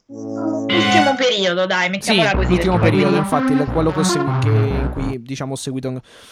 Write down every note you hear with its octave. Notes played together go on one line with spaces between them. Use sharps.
A2 C#4
G#3 C5 F#5
B1
A#1
A2
G3
C4
A#1
F#3
F4
C3
A2
B1
D1